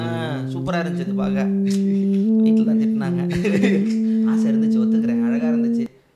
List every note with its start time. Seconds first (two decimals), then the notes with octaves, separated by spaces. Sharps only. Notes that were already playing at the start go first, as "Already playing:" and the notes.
Already playing: A#2
0.28 C3
0.67 F3
1.06 G3
2.25 A3
2.65 A3
3.04 F3
3.44 G3
3.83 A3
5.01 A#3
5.41 A#3